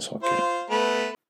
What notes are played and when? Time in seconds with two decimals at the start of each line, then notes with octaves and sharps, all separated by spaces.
0.23 F4 C5
0.70 A3 B3 B4